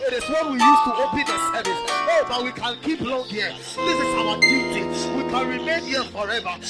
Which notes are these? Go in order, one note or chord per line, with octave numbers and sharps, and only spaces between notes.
D#5
F#4 A5 D6 D#6
C#4 E4 D#6 E6
A#4
A3 F#4 D5
E2 E4 C5
D#4 F4 C7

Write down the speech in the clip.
it is what we use to open the service. Oh, but we can keep long here. This is our duty. We can remain here forever.